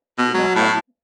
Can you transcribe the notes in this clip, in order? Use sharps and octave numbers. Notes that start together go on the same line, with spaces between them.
B2
F#3
A2